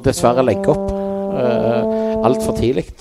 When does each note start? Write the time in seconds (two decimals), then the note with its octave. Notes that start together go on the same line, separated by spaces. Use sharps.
0.15 F3
0.47 G3
1.42 A3
1.73 A3